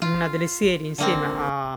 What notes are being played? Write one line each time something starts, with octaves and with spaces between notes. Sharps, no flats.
F4
D3 A#3 C4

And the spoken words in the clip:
una delle serie insieme a